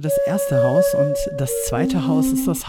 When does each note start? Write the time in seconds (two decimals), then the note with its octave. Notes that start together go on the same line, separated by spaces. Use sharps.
0.07 C#5
1.48 A#4
1.75 C4